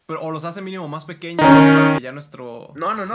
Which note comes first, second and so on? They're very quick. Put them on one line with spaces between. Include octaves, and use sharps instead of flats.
D#4 D#3 C#4